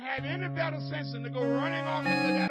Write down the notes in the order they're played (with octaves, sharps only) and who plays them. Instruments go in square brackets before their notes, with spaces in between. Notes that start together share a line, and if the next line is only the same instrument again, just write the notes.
[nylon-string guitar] C#3
[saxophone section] C#4
[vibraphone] F#3 D#4 C5 [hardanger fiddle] G#5